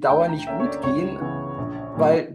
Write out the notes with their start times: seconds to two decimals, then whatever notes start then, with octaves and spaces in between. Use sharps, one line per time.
0.09 D2 G5
0.29 A#5
0.47 D3 A#3 C#4 E5
0.60 C#5
0.66 D5
0.83 C#2 C#5
1.20 C#3 E3 B3
1.58 A#1
1.95 A#2 G3 A#3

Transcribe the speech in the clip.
Dauer nicht gut gehen, weil